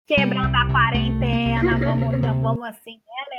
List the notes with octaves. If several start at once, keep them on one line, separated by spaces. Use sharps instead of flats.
C3 G3
C2
C3
C2 A3
C3
A#3
C2
C3
D2
C3